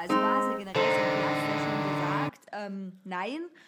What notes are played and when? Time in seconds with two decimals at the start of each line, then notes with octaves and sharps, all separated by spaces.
0.09 G#3 C4 D#4
0.75 D3 D#4 A4 C5